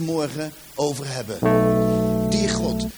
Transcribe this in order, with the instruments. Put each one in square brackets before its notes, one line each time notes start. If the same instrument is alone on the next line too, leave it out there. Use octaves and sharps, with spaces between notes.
[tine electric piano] B1 A3